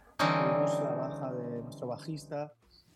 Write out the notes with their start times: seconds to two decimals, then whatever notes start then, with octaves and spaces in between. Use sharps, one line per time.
0.19 D3 E3 G3 C4 C#4 D#4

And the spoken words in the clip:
tuvimos la baja de nuestro bajista,